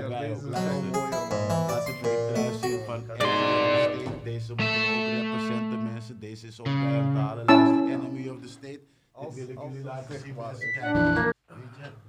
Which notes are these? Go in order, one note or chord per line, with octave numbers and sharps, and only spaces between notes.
F#3
G#4
E4
G#2
E3
D5
C6
A#2
A3
F#4
G#2 G#3 D5 G#5 C6
A3 E5
C#3
C#4 E4 A5 E6
B6
D4 F#5
A#1 F2 E3 F#6
A#3